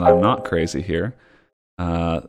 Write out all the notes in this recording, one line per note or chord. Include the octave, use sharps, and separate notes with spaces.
G#4 C5 D5 D#5 G5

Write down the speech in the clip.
that I'm not crazy here. Uh,